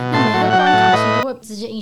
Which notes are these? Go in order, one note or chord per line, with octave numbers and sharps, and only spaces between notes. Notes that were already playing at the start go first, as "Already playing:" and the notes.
Already playing: B2
A2 A5 C6
F#3
F#3 F#5
G5
F#5 A5
A2
A2 B4 D#5